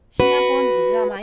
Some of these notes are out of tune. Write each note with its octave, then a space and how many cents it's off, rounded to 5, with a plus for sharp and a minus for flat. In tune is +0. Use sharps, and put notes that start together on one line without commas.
F#4 +5 B4 +0